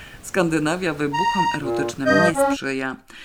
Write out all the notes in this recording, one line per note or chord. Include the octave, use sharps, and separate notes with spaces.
A#5
A#2
G2 D#5 G6
C#4